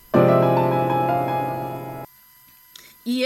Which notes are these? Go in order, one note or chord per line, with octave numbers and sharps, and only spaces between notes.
C3 F3 G#3 C4 D5
E5
G#5
A5
G#5
G#5
F5
G#5